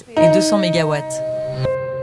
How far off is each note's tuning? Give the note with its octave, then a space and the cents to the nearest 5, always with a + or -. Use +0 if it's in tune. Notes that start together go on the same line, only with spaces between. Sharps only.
D#4 +15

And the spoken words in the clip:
et 200 MW.